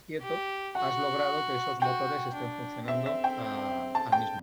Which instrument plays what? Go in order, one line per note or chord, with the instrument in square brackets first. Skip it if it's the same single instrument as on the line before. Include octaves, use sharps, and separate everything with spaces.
[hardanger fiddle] G4
[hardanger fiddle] F#4 [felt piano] F#5
[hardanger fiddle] F#4 [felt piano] G5
[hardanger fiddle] D4
[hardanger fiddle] C4 [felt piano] E5
[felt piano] E5
G5
A5
G5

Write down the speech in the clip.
quieto, has logrado que esos motores estén funcionando al mismo